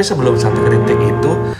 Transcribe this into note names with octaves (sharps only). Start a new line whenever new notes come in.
A#2 F3 G#3
A#2 F3 G#3
A#2 F3 G#3
A#2 F3 G#3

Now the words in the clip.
sebelum sampai ke titik itu,